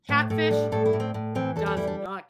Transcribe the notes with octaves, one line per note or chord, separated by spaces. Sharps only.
A2 C5
A2 A4
G3 D4
A2 A4
E4
A2
C4
A2
E3 C4
E2 A4
A4
G3 E4
D4